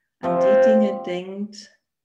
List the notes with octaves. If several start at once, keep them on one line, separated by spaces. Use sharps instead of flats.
C3 F3 C4